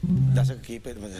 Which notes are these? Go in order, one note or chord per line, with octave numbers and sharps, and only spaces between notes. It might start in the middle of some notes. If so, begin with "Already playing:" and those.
F3
F#3
C3